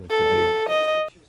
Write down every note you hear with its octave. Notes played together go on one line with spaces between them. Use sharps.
A4
D#5